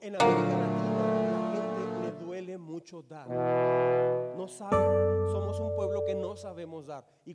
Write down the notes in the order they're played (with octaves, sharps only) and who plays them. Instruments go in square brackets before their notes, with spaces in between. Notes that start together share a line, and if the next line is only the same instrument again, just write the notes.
[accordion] A#2 A3 [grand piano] D3 F3 F#3 [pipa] A#3 F5 F#5
[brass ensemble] B2 E3
[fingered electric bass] F#2 G3 B3 [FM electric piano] A4 D5